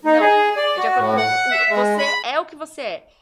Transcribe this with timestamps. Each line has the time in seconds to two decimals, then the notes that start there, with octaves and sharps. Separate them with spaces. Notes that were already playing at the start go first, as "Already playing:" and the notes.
0.05 D#4
0.21 G#4
0.57 D5
0.77 F#4
0.98 A2
1.17 F#5
1.51 E5
1.70 G#3
1.98 B5